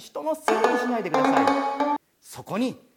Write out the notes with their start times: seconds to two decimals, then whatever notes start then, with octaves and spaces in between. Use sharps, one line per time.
0.48 A3
0.64 B3
1.14 C4
1.24 C#4
1.37 C#4
1.47 C#4
1.80 D4